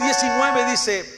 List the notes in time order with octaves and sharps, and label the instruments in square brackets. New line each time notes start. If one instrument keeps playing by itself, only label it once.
[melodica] C#5 F#5 A5 C#6